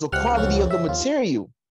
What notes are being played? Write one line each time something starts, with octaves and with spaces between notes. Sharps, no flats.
C#2 C3 F#5 F6
F2 C#3 E3
E5
D#2 F4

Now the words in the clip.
the quality of the material.